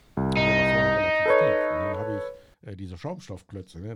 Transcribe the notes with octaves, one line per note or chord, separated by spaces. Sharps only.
C2
D#4
A4 B4 C#5